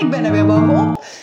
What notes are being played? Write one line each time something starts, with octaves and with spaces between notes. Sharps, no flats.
E3 D#4
G#2
E3 A#3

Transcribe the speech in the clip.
ik ben er weer bovenop.